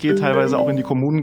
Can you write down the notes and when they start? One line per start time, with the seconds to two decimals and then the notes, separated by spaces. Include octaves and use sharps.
0.09 G3 G4
0.34 A#4
0.46 C4
0.58 D5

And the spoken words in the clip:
geht, teilweise auch in die Kommunen